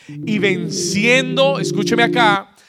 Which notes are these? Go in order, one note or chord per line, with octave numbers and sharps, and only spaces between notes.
D3
C3 E3
D3 F3
A3
G3
F3
E3 G3
D3 F3